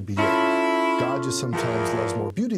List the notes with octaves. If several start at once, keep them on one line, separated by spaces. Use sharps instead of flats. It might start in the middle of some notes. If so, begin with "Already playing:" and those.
C#4 E4 F4 A4
E2 F3 A#4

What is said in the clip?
be it. God just sometimes loves more beauty